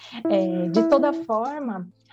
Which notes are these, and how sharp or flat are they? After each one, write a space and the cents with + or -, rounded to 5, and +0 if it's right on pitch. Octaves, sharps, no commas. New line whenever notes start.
E4 -10
E4 -5